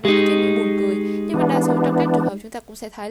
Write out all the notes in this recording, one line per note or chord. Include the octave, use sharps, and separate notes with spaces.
G#3 D#4 G4
E3 B3 D4